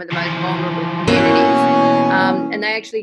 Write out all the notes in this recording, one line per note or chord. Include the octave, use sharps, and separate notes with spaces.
E3 F3
B2 E3 A#3 C#4